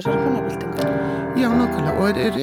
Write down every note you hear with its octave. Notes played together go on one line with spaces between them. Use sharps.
E1 D2 C#3 G3 A#4
E1 D2 C#3 G3 D5
E2 E3 G3 F5
E5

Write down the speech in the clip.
þessari kvennabildingu. Já, nákvæmlega og er,